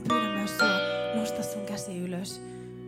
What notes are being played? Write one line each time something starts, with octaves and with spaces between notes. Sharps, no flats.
D#4 D6
B3 D4 F6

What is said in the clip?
pyydän myös sua, nosta sun käsi ylös.